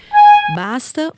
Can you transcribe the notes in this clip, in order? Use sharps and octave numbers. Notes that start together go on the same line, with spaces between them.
G#5